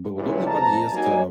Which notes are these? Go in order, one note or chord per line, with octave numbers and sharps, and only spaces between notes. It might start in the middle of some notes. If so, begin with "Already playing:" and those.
C#2 G2 B2 E3
F2 A5 A#5
F#3 G3 A#3 D#4 G#5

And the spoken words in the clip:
был удобный подъезд, а,